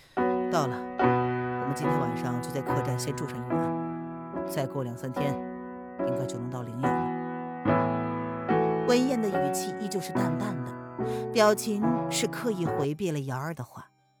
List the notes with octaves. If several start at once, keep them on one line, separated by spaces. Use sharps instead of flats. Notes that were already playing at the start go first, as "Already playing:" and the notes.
F#3 B3 F#4
B2 B3 F#4
E3 B3 F#4
B2 B3 F#4
E3 B3 E4
F#3 C#4 E4
F#3 B3 F#4
F#3 C#4 E4
E3 B3 F#4
A2 E3 B3 E4
E3 A3 F#4
F#3 C#4 F#4
B2 B3 E4
B2 A3 F#4
C#3 E3 C#4 E4
A2 A3 F#4